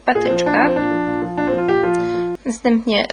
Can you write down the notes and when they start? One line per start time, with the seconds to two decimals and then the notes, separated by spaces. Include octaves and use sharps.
0.15 A#2 G#4
0.25 C4
0.30 F3
0.36 C4
0.45 A#2 D4
0.56 D4
0.61 F3
0.67 C4
0.76 A#2 D4
0.91 F3
1.07 A#2
1.22 F3
1.37 A#2 D4
1.47 C4
1.53 F3
1.58 F4
1.67 A#2 G4
1.83 F3 F4
1.98 A#2
2.14 F3